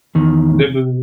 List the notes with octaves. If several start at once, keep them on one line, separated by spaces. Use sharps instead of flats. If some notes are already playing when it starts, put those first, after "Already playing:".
E2 D#3